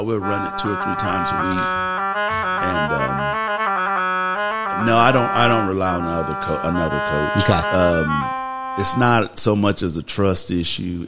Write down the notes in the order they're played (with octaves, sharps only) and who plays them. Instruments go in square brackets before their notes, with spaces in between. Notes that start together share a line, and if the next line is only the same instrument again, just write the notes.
[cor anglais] G3
G3
F#3
G3
G3
G#3
G3
F#3
F#3
G3
G#3
A3
F#3
G3
G#3
A#3
A3
G3
G#3
A3
G#3
A3
G3
F#3
G3
F#3
G#3
A3
G3
F#3
F#3
G#3
G3
F#3
G3
G#3
G#3
G3
G#3
G#3
D4
C#4
C4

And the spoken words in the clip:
out. We'll run it two or three times a week, and um, no, I don't. I don't rely on another co- another coach. Okay. Um, it's not so much as a trust issue.